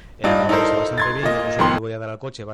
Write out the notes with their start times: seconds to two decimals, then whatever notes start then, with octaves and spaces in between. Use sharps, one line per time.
0.24 G2 D4 D#4 F4
0.49 D#4 E4 A4 A#4 C5
0.98 C6 G#6 A6
1.23 A#2 A#3 D#5
1.59 F2 D#3 B3 C6